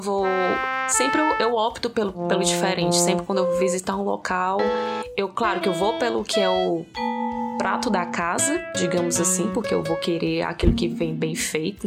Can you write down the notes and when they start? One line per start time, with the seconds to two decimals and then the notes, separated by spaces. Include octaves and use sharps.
0.24 C4
0.94 A4
2.16 F3
2.80 F3
3.34 C5
4.59 A3 E4 G#4 B4
5.43 F4
5.61 E4
6.33 E5
6.95 A#3 B4 G#5 A5
8.39 E4
8.75 C#4
8.97 B3
9.15 F#3
9.64 C#5
9.85 C#5
10.63 A#3 C4